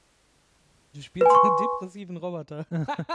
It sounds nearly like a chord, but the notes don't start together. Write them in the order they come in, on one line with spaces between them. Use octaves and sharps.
B4 G#5 C6 C#6